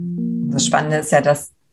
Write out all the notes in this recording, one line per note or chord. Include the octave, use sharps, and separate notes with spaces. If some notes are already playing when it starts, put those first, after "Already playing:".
Already playing: F3
A#3
D3
B3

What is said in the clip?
Das Spannende ist ja, dass